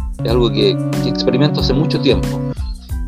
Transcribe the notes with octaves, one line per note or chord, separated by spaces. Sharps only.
C#3
D4
F#3
C#3
B3
C#3